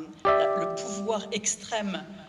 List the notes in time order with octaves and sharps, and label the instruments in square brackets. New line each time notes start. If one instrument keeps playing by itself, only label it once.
[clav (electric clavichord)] G4 D5 E5